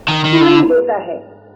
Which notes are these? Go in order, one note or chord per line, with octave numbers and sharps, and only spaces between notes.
D#3
D#3
D3